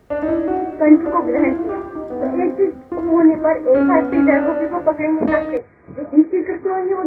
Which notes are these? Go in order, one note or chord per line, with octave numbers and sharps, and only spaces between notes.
D4
D#4
E4
F#4
E4
D4
E4
E4
F4
G4
D#4
B3
C4
F4
E4
D#4
C#4
B3
C#4
D4
D#4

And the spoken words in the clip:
कंठ को ग्रहण किया। तो एक चीज़ होने पर एक हाथ से इधर गोपी को पकड़ेंगे कैसे जो दूसरी कृष्ण होंगे वो